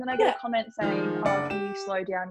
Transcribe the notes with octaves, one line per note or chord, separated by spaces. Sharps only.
G5 F#6
D#3 F3 G#3
F#1 D4 D5 F#5 C#7
G4 E7